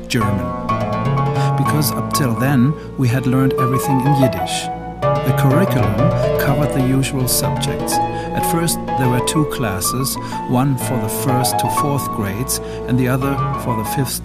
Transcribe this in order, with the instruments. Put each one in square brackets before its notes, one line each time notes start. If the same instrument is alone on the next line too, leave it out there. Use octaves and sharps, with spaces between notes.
[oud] B2 [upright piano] C#6
[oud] A2 [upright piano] C#6
[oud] G#2
A2
C#3
[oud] C#3 [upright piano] C#6
[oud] D3
C#3
[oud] A2 [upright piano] C#6
[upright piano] C#6
C#6
[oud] D3
[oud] F#3 [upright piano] D6
[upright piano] C#6
G#5
A5
[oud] E3 [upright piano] G#5
[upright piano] E5
F#5
[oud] C#3 [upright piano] D5
[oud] D3
C#3
[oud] B2 [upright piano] D5
[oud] B2 [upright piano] C#5
[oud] G#2
[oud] A2 [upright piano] C#5
[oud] B2 [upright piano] D5
[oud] B2
[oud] D3 [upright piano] E5
[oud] A2
[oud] D3 [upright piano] F#5
[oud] E3
F#3
D3
[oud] C#3 [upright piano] A5
[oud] C#3
D3
E3
[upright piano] G#5
[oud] F#3
[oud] E3 [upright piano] G#5
[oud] D3 [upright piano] A5
[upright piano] B5
C#6
D6
C#6
B5
A5
[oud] A2
[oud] G#2 [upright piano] G#5
[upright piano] F#5
G#5
A5
C#6
[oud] A2
[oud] C#3 [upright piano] C#6
[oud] C#3 [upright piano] D6
[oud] A2 [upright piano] C#6
[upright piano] B5
G#5